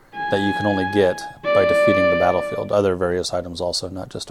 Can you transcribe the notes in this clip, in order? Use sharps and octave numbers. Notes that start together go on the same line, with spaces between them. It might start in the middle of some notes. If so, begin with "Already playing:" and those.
G#5
D5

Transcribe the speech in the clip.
that you can only get by defeating the battlefield, other various items also, not just